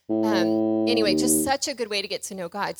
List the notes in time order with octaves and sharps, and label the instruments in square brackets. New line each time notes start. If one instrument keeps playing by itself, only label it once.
[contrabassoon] A2
D#2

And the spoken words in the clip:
Um, anyway, just such a good way to get to know God.